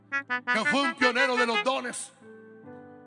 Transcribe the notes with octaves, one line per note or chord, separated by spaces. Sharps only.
C#4
B3
B3
D4
E4
A4
B4
A4
G#4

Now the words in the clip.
que fue un pionero de los dones.